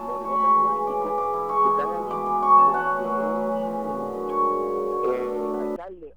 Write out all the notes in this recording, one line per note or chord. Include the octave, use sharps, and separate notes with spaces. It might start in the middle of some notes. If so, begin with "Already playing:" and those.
Already playing: F#3 C#4 E4 A5
A2
E3 C#6
B5
G#3 C#6
E3
C#3
E3 D6
E3
G#2 D6
E4
G#3 C#6
G#3
B3
B2
E3 D6
E3
C#4 C#6
C#4 A5
C#4 F#5
A2
F#3
F#3
E3
E3
C#3
F#2
D3
F#2
G#3 C#5
G#2
C#3
F#3
D3 C#5
A3 A4
D4 A4
A3
B3 B4